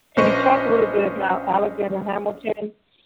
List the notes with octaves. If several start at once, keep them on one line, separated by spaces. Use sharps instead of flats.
A#1 C#4 B4 C5 D#5 C#6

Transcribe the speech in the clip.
Can you talk a little bit about Alexander Hamilton